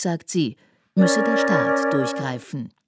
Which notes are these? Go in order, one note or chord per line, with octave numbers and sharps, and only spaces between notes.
C#4 A#4 D5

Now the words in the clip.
sagt sie, müsse der Staat durchgreifen